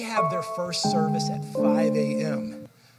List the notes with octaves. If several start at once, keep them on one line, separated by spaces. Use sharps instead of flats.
A4 E5 C#6
D3 G#3 G5
A3 D4 C5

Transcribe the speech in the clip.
have their first service at 5 a.m.